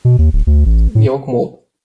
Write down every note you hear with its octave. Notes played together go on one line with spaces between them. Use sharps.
B2
D#2
D1
D2
A1
A2